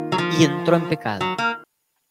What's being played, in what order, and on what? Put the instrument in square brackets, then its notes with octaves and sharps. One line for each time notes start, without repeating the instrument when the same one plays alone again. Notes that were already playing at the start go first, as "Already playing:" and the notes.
Already playing: [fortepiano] D#3 A#3 F4
[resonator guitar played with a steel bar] F#3
F3
F#3
A#3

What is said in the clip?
y entró en pecado.